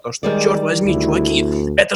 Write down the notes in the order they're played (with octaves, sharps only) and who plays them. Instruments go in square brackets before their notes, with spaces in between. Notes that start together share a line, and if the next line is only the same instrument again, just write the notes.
[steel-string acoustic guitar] D#3 G3 D5 [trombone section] G#3
[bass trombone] D2 [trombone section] E4